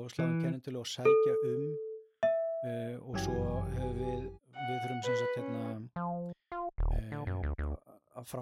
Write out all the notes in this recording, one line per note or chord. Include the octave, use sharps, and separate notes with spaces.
E3
A4
E5
G1 F#2 E3 F#3 G4 G#5
F#5
B4
C#4
F3
F4
D#1
D3
F#2
D2
D2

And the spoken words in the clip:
sláðum kennintölu og sækja um e, og svo höfum við við þurfum sem sagt hérna e, að